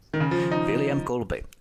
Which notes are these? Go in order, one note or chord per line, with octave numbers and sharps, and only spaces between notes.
D#3
C#3
F3
D#4